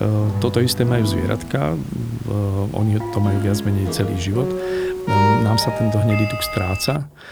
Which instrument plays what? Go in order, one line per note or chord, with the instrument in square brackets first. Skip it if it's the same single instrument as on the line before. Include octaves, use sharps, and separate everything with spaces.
[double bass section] G2 B2
D2 E3 B3
[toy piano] G5
F4 F5
[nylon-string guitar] G#3 A#3 C#4
[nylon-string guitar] E3 B3 D#4 [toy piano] G#4 A#4 F5
[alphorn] F#3
F#4
[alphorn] G3 [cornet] A#4
[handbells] D#5 G#5
[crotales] D#6 C7 E7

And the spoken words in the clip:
toto isté majú zvieratka, oni to majú viac menej celý život. Ehm, nám sa tento hnedý tuk stráca